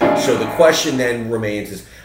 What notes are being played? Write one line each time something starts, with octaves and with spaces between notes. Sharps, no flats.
A1 B2 C#4 D4 F4 G#5